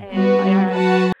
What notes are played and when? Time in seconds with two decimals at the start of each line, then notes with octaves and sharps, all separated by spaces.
0.12 G3 B3 F#4 B4
0.42 G3
0.71 F#3 F#4 B4 F#5 A5